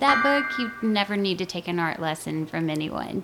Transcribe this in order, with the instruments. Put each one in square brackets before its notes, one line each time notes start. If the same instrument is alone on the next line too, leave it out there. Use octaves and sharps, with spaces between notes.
[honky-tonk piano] D6 F#6 G6 A#6 C7